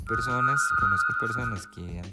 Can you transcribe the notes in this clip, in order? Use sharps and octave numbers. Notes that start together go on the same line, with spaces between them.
D#6 F6 F#6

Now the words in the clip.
personas, conozco personas que han